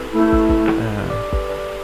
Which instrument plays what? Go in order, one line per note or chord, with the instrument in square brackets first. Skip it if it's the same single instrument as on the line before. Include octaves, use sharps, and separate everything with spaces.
[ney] A3 [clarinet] E4